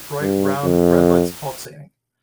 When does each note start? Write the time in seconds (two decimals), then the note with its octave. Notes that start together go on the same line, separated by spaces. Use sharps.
0.21 G2
0.64 F2